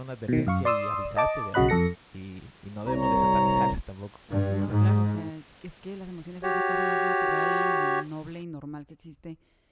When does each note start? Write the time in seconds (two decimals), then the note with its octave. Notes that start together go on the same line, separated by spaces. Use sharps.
0.28 B2 D#3
0.47 F#2 F5 C#6
0.65 D5 C6 D#6 E6
1.17 D#5 A5 D6
1.54 B1 C#3 F#4 D#5 B5 F#6
1.69 F2 A4 A#6 C#7
2.86 C2 C#5 A#5
4.29 G2
4.67 G#2
6.43 F#4 G4 C#5